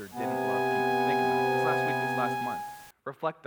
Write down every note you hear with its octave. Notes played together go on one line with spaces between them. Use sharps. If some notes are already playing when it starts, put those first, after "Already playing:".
C3 B3 G#5